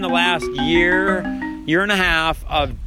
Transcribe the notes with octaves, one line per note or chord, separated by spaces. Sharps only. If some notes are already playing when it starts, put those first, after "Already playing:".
Already playing: C4
B3
F#4
F#4
B3
D#4
D#4
G3
C4
D#4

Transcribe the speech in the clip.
the last year, year and a half of